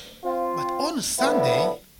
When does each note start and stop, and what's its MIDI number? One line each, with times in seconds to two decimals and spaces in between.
0.24 0.86 60
0.24 0.86 65
1.20 1.69 45
1.20 1.69 53
1.20 1.69 59
1.20 1.69 62
1.20 1.69 64